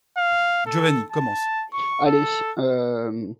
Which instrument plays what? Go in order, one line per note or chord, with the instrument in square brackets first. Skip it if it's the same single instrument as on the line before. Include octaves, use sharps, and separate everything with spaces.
[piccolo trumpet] F5
A4
A5
C#6
A4